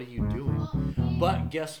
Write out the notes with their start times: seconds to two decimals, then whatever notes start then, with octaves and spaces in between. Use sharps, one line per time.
0.17 A1 D2 G#2 G#3
0.46 E2 A2 D3 E3
0.73 C2 D3 F#3 C4
0.97 E2 B2 E3 A#3